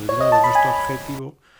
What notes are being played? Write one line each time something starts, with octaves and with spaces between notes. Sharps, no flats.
C#5
D#5
A5
B5
G#5